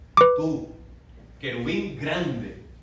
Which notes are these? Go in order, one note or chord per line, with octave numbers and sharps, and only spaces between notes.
B4 D6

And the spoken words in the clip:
tú, querubín grande,